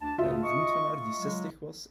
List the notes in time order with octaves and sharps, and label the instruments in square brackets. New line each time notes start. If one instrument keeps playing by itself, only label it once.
[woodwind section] D2 D4 A5
[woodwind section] C#2 G2 C#3 [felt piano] F4 E5
[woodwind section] D#5 C#6
F#3 G#3